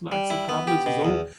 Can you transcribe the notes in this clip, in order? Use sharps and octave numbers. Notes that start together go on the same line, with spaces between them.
G3
E4
B3
G4
B2
E2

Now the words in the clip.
eine akzeptable Saison.